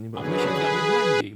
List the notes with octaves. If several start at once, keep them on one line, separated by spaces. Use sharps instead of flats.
F#2 D3 F#3 G#4 B4